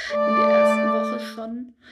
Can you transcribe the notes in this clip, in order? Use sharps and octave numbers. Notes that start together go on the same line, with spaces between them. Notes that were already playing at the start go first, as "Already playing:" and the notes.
A3 D5